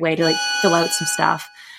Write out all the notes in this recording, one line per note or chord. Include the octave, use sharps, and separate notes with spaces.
G#5 F#6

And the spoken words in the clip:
way to like fill out some stuff